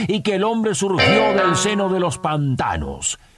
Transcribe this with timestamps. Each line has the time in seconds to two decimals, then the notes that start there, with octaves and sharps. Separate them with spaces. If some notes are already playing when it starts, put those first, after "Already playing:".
0.98 C#2 C4 D5 F5 F#5
1.38 F#3